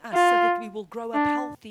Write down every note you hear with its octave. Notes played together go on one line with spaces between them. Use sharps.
F4
D4